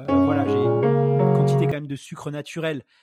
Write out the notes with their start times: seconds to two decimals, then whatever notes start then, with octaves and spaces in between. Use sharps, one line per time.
0.08 F#2 C#4
0.26 G#2
0.45 G#2 G#3
0.63 A#2
0.83 C#3 A#3
1.19 F#3